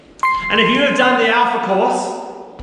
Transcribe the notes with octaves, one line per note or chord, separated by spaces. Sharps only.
C6 C7